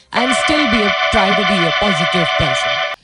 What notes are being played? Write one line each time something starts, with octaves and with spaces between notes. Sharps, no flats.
D5 E5 F#5 C6 D6